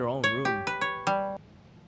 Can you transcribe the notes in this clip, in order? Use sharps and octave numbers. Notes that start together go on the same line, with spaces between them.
C#5
G4
B4
C#5
G3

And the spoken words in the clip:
her own room.